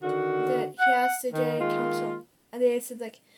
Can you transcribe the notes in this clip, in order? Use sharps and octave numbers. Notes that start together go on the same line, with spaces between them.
D3 D#3 F#4
F#5
D#3 D#4
D#3 G#3 A#3 F4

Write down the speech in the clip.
the he asked the Jedi Council, and they said like